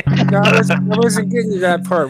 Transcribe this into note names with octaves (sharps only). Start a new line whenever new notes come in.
C#3 F#3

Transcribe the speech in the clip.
No, I wasn't, I wasn't getting to that part.